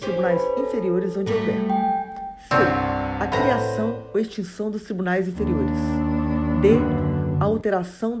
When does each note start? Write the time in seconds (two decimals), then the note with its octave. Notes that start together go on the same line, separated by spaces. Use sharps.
0.02 C#4 G4 C5
0.27 B4 B5
0.57 A4
1.26 F#3 G3 A3 A4
1.70 G5 G#5
2.51 C2 G2 C4 C#5 D5 F#5
3.32 A2 B4 C5 A#5 B5
5.35 D#2 D4
6.72 F#2 D3 B4